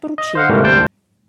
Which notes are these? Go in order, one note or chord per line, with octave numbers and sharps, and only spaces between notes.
D#5
C5 F5 F#5
G#2 C3 E3 G3 A3 A#3
D2 G3 C5 G5 A5 G6